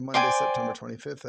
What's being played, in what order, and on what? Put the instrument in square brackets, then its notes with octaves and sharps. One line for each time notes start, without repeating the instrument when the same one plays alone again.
[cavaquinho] C5 D5 G5 G#5